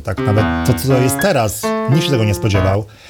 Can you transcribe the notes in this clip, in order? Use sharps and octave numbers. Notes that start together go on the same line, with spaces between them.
C3
E2
C#3
G#6
A3
F3
A#1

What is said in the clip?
Tak, nawet to, co jest teraz, nikt się tego nie spodziewał,